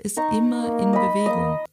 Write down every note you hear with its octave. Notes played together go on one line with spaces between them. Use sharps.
D#4 A#5 C#6
A#3
D#5 B5
A#3 D#5